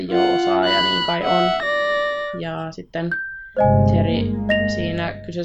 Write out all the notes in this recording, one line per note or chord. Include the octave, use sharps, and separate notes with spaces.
F4 F#5
B5 F#6
E5 F#5
D5 A#6
G6
G1 C3 G#3 C5 D#5 G#5
G1 G#3 A#3
D#5 A#6 F7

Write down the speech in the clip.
joo, osaa ja niin kai on. Ja sitten Terry siinä kysyi